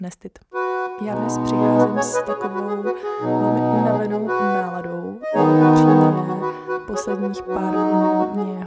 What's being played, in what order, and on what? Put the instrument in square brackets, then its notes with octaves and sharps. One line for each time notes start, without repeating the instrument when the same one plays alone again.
[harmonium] F#4 B4
B2 G#3 B3 D#4
G#4
F#4 B4
G#4 C#5
B4 D#5
G#4 C#5
F#4 B4
F#4 B4
G#4
F#4 B4
G#4
B2 F#3 D#4
G#4
G#4
G#4
F#4 B4
D#5
D#3 B3 D#4 G#4 C#5
F#4 B4
G#4 C#5
G#4
F#4
F#4
F#4 B4
F#4 B4
G#4 C#5
F#4 B4
F#4 B4
F#4
F#3 F#4 B4
D#4
G#4
F#4
F#4
G#4